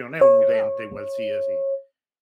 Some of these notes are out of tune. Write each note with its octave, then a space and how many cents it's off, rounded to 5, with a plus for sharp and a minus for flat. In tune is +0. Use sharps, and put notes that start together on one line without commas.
C#5 -25